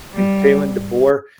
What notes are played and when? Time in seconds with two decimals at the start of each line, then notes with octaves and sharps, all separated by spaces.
0.14 G3